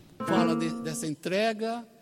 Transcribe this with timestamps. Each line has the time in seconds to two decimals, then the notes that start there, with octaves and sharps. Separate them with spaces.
0.20 C4
0.28 E3
0.35 A#3